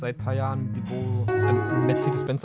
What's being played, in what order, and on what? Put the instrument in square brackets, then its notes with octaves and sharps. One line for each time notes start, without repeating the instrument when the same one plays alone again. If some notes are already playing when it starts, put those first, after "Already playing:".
Already playing: [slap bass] D#3
G#2
G#3
F#3
G#2
[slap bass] G#2 [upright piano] F#4
[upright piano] G#4
[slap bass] B3 [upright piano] F#4
[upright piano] D#4
[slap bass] C#3 [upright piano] F#4
[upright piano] G#4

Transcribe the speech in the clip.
seit paar Jahren, die wo ähm, Mercedes-Benz